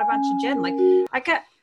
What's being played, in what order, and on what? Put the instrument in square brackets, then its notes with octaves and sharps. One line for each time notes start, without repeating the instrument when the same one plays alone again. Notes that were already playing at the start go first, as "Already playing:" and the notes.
Already playing: [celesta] G#5
[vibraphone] C#4
C#4
A#4
F#4